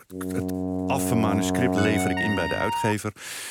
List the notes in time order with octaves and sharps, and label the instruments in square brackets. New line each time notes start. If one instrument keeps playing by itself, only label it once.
[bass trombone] F#2
[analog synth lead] F#5
A#5